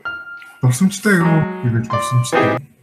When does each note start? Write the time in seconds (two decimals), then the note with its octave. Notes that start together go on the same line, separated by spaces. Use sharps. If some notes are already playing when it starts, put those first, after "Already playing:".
0.05 F6
1.21 F#3 G#3
1.90 D5 C6
2.33 E3 B3 C4 D#4 G4 G#4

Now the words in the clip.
Дурсамжтай юу гэвэл дурсамжтай.